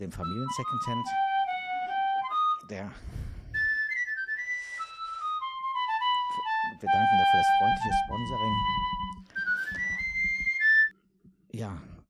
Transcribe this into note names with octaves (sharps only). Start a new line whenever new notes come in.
E6
B5
C6
D#6
B5
G5
F#5
G5
C6
D#6
A6
C7
B6
A6
G6
A6
B6
E6
E6
D#6
C6
C6
B5
A5
B5
A5
G5
A5
G5
B5
G6
F#6
G6
A6
B6
C7
A6